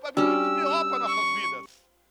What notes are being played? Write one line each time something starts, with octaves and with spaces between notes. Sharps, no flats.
G3 C#4 D4 F#4 E6
C#6